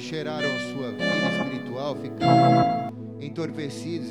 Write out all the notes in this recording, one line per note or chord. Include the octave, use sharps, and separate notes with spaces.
D5
F3 G#3 C#4 D5
C3 E3 A3 C#4 E4 F5